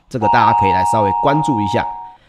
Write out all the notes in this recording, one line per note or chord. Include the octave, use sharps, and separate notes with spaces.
F#5 G#5 A#5